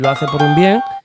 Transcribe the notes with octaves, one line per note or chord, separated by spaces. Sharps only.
F5
D#6
C#6
G5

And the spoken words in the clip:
lo hace por un bien